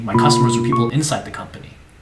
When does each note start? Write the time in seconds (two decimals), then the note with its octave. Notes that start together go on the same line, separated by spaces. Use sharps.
0.14 B2 A#3 F4 B5
0.72 C#6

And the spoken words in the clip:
My customers were people inside the company.